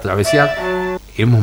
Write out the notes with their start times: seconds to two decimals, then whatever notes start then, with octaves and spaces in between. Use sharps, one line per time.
0.24 D5 E5
0.60 F#3 A5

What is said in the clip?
travesear, hemos